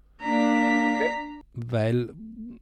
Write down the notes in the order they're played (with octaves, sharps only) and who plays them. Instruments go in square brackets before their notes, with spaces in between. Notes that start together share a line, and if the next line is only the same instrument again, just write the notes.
[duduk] A#3 [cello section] D4 [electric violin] A#5 B6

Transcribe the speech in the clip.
Okay. Weil,